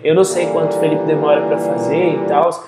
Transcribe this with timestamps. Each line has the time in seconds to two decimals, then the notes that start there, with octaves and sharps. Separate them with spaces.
0.25 A#2 D3 E3 G3 A#3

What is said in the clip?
Eu não sei quanto o Felipe demora para fazer e tal,